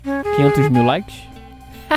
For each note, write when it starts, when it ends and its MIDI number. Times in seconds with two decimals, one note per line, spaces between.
0.05 0.21 61
0.24 0.67 68
0.74 0.89 80